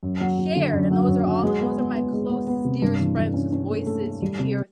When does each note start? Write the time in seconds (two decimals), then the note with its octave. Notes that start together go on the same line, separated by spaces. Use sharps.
0.03 F#2
0.21 F#3
0.39 F#3
0.55 D3
0.73 F#2
0.91 F#3
1.07 F#2
1.26 F#3
1.43 G#3
1.61 B3
1.78 B3
1.95 B3
2.13 G#3
2.30 B3
2.48 B3
2.64 C3
2.82 G2
2.99 E3
3.18 G2
3.34 C#4
3.53 C#4
3.70 A3
3.86 A3
4.04 A3
4.22 G3
4.39 C3